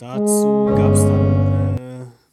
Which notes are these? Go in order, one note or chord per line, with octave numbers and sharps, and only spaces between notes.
G#3
G1 C#4